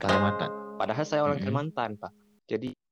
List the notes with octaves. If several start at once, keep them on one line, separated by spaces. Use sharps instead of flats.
C#3 G#3 C5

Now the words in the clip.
Kalimantan. Padahal saya orang Mm-mm. Kalimantan, Pak. Jadi